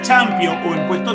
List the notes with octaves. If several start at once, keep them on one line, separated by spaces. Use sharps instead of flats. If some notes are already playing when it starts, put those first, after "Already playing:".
Already playing: G3 C4 F4
G5
F#5
G3 C4 F4
D#5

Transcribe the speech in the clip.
Champions o en puestos